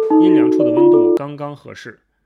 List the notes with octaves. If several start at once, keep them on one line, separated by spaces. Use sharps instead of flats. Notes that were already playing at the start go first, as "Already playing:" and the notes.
Already playing: A4
D#4
F#4
D#4
D5
F4
A4